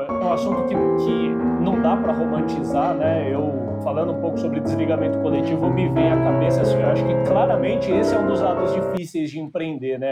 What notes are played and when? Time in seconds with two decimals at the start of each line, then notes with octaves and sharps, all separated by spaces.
0.09 A#3 C#5 C#6
0.31 C#5 C#6
0.42 E2
0.52 C5 C6
0.74 E3 G4 G5
1.07 A#3
1.40 E2
1.72 A#3
2.05 A#3
2.37 E3
2.70 C#4
3.03 G#2
3.35 C#4
3.67 G#2
4.01 C#4
4.33 A#3
4.65 G#2 E4 E5
4.98 C#4
5.30 E3
5.63 C2
5.96 C2 E4 E5
6.12 E4 E5
6.28 C2 C#5
6.45 C5
6.61 G#3 C5
6.83 C#5
6.93 E3
7.05 C5
7.25 C2 C#5
7.47 C5
7.58 C3
7.70 C#5
7.91 G2 E4 E5
8.07 A#4 A#5
8.23 C4 C5 C6
8.40 E5 E6
8.56 G3 C#5 C#6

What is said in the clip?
É um assunto que, que não dá para romantizar, né? Eu falando um pouco sobre desligamento coletivo, me vem à cabeça, acho que claramente esse é um dos lados difíceis de empreender, né?